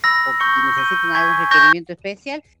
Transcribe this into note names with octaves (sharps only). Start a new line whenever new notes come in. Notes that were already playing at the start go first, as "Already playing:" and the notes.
B5 E6 A#6
C#6 G6 C#7 G7
G6 A#6 D#7 G7
G#5 C#6 G#6 B6
C#6 G6 A#6